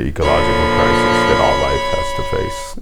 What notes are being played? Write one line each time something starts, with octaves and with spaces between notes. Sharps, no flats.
A#2 D3 F3 C#5 B5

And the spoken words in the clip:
ecological crisis that all life has to face